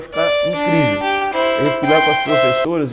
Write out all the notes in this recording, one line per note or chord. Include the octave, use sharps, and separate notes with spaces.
D5
D4
G4
E4 C5
G5 C6
C5 E5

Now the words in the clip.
ficar incrível. Eu fui lá com as professoras